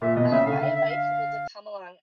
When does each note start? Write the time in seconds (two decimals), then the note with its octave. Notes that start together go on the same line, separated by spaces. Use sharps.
0.02 A#2 E5
0.16 B2 D#5
0.32 C#3 E5
0.46 D3 F5
0.61 E5
0.76 E5
0.90 F5